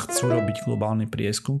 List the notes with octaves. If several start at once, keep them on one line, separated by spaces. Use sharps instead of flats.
F4
C#5
B4
E4
E5